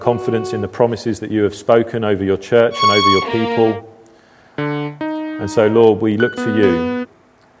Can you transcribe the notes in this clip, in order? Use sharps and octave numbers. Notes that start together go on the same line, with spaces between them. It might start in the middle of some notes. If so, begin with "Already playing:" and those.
F#4
C#6
A#3
D3
D#4
F#6
B3
B3